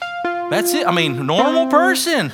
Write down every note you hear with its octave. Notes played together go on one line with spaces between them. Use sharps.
F5
F4
C4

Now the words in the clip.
That's it. I mean, normal person.